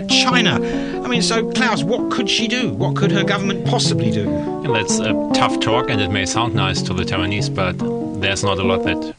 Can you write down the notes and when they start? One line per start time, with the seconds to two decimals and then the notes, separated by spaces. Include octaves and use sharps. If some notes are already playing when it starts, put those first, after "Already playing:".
Already playing: G3
0.10 C4
0.31 F3
0.52 A#3
0.73 C#4
0.93 F#4
1.15 F3
1.35 A#3
1.56 A3
1.77 C#4
1.99 E4
2.18 G4
2.39 A3
2.60 C#4
2.81 C#3
3.02 E3
3.23 G3
3.44 A#3
3.65 C#3
3.85 E3
4.06 A3
4.27 D4
4.47 F#4
4.69 A#4
4.90 A3
5.10 D4
5.31 C4
5.51 E4
5.72 A4
5.93 C4
6.13 C4
6.35 E4
6.55 C#3
6.77 F#3
6.98 A#3
7.17 D#4
7.39 C#3
7.60 F#3
7.81 A#3
8.01 D#4
8.22 F#4
8.43 B4
8.64 A#3
8.85 D#4